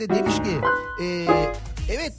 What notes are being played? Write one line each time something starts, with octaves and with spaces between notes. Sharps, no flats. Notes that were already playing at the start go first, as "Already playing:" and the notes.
G3 F#4 E5
D2 G#2
B4 C6 F#6
F4 G#4 D5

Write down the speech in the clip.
de demiş ki "Ee, evet